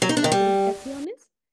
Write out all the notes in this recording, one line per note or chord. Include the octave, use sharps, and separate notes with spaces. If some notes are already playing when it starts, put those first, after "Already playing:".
F#3
D#4
D4
D#3
G3